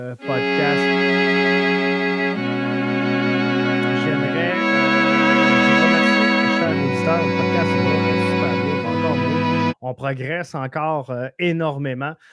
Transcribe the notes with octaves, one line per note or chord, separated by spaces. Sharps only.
F#3 C#4 G#4 E5
B2 G#3 C#4 F#4
G#3 B3 E4 C#5
G#2 F#3 C#4 F#4 B4
G#2 E3 B3 E4 B4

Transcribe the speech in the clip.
podcast, J'aimerais vous remercier, chers auditeurs. Le podcast va super bien, va encore mieux. On progresse encore énormément.